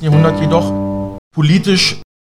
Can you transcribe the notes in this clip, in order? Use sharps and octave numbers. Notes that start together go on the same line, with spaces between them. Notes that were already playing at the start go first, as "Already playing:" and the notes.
G2